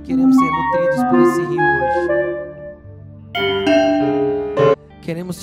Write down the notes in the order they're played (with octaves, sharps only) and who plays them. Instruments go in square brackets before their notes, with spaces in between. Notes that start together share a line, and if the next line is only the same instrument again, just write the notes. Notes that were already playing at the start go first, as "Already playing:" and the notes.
[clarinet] C4
C4
C#6
A#5
C5
B3
F4
F4
G#5
C5
F4
D5
[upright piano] G2 G3 F5 [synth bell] C#7 F#7 G7
[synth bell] D4 G5 [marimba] E5 [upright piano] G6 E7 F7
[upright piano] C#3 G#3
[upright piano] D#2 C#3 D4 [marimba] A4 C#5 C6